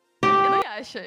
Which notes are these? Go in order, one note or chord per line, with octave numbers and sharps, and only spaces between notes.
G4